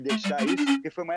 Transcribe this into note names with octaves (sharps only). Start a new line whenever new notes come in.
A3
G3
A3
C#4
D4
C#4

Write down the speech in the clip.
deixar isso, porque foi uma